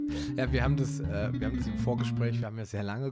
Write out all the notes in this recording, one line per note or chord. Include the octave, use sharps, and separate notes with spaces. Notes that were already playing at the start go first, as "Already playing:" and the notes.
Already playing: D4
D2
C3
C#2
D3 C#4
D3
E2
B2
C#4
C2 C4
B3
C2
A3
A#2
A#2
B2